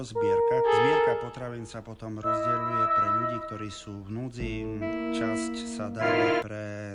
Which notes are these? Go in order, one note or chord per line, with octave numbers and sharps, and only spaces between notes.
A#4
G#4 A4
E4 D#5 E6
G#1 A3
A#3 E4
F2 B2 D#3 E4 F4 F6